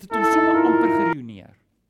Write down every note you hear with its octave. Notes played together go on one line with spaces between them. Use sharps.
E4 A4
E4
D#4
E4
F4 A#4
E4
F4